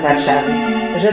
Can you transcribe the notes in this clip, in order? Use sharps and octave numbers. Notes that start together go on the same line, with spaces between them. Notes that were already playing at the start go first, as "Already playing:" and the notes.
Already playing: F#4 A4 D5 F5 A5
C#4
C4
A#3
A3